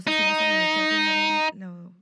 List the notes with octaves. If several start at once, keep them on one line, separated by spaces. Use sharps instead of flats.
D#4